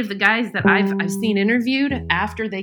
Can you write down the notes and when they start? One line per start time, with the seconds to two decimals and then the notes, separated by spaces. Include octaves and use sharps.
0.65 G3
1.90 E2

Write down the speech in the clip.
of the guys that I've I've seen interviewed after they